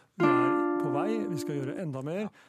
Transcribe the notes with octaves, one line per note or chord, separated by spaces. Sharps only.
D4 F4